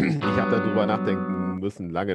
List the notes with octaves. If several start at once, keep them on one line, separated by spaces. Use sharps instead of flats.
G2 F#3 B3